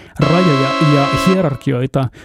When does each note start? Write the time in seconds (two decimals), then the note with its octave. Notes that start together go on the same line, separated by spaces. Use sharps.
0.22 C#4 E4 C5 E5